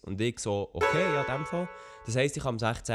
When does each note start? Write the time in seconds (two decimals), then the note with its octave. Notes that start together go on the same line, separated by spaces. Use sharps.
0.81 A4 B4 C#5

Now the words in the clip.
Und ich so, okay, ja, in dem Fall. Das heisst, ich am 16.